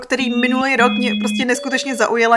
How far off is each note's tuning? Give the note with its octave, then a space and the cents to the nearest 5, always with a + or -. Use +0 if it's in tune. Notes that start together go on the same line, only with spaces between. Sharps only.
A#3 -25
G#3 +15
C#5 +45